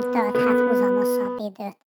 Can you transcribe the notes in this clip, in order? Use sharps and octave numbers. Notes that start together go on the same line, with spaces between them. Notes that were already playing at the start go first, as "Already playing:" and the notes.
Already playing: B3
B3